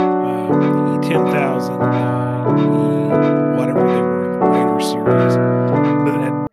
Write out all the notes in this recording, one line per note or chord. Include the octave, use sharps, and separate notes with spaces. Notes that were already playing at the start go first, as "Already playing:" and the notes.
Already playing: F#3 D4 F#4
D3 F#3 B3 D4
F#3 B3 D4 F#4
B2 B3 D4 F#4
D3 F#3 A3 E4
D3 B3 E4
F#3 B3 F#4
F#3 A3 D4 F#4
B2 F#3 B3 E4
D3 B3 D4